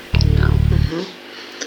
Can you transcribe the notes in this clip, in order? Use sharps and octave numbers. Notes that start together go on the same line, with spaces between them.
D1